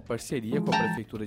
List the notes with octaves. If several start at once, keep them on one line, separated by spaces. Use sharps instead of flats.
E3 F3 G#3
G5 A5 A#5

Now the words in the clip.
parceria com a Prefeitura